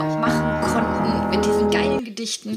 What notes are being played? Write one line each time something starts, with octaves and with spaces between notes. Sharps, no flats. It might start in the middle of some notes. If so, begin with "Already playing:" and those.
Already playing: D#3
D#2
E1
E1
G#3
E3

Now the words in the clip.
auch machen konnten, mit diesen geilen Gedichten.